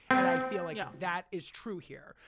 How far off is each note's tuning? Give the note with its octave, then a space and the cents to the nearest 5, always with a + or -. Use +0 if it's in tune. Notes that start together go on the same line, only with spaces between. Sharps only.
C4 -20